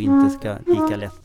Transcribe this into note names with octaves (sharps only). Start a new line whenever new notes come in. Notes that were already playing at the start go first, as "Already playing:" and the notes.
C#4
F4
D#4